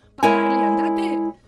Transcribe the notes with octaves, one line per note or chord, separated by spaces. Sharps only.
G#3 E4 A#4 C#5 G#5